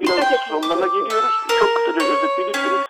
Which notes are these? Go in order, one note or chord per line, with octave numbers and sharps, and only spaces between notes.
C6
G5
D6
A4
A#4
C#5
C#4